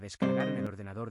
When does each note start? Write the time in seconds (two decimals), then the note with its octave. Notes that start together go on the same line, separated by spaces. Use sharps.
0.22 C3 G3 C4 C5
0.40 D#5